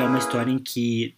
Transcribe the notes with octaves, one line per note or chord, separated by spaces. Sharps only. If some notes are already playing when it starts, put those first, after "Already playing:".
Already playing: A#3 C#4 E4 G#4 B4